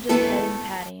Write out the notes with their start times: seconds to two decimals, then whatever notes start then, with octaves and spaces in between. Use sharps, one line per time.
0.09 F#2 E3 A3 B3 E4 A4